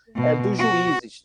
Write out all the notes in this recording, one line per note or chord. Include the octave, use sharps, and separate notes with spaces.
B2
F#4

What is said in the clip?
é, dos juízes.